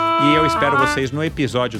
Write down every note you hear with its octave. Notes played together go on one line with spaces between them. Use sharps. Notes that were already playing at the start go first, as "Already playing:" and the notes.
Already playing: E4
A3
A#3
C#4
D4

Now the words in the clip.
E eu espero vocês no episódio